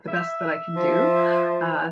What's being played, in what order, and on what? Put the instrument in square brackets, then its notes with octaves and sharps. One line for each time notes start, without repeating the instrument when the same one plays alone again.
[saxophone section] E5
[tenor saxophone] F3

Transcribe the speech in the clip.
the best that I can do. Uh,